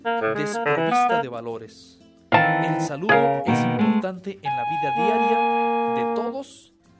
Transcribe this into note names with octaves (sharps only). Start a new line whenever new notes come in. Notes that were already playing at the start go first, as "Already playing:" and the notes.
A#3
A2
G#3
A#3
D3
E3
B3
A#3
D#3 E3 C4 F5 A5
C#3 G#4 A#4 F5
B2 D#3 A#3
G#3 A3
G#5
A#3